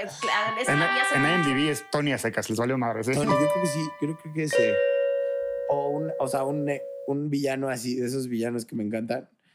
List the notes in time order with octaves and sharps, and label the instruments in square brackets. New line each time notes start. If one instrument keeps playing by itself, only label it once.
[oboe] C#6
G4
[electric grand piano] D5 B5 D6
[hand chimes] B4 C#5 A#6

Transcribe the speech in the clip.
esa en, la en mucho. IMDb es Tony a secas, les valió madre. ¿sí? Tony, yo creo que sí, creo, creo que ese. O un, o sea, un, eh, un villano así, de esos villanos que me encantan.